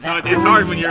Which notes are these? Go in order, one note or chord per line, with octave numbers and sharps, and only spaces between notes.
A#2
F#4
G2 E4
E2